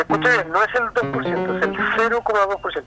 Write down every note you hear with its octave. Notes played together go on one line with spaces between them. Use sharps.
D#3
C#3
C3
F3
F#3
F#3
G3
G#3
A3